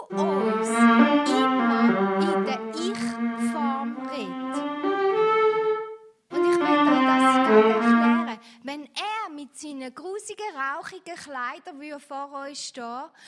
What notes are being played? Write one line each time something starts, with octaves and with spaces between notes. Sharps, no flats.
G3
A3
A#3
D4
C4
A#3
G3
A3
A#3
C4
C4
D4
G4
A4
F4
D4
C4
A3
A#3